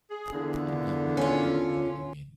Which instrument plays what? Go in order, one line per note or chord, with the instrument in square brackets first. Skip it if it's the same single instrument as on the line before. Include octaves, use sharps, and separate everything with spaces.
[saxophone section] G#4
E2 A#2 D3
[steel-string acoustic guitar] C#4 F4